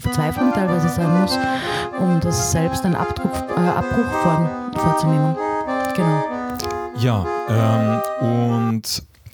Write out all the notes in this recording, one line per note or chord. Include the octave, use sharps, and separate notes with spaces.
B3 B5
B5
D4 F4 G5
F5
B3 D5
D5
D4 F4 C5
B4
C4 C5
F4 G#4
C4 D5
C5
F4 G#4
F5
C4 G#5
G#5
F4 G#4 G5
F5
C4 F5
D#5
F4 G#4 D5
C5
B3 C5
D#4 G4
B3
D#4 G4
C4
D#4 G#4
C4 D5
D#4 G#4
B3
F4 G#4
B3
F4 G#4
D5
C4 D#5
G4
C4
G4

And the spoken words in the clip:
Verzweiflung teilweise sein muss, um das selbst einen Abdruck, äh, Abbruch vor, vorzunehmen. Genau. Ja, ähm, und